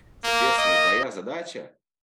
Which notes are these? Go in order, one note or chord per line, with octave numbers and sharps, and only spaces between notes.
A#3
D#5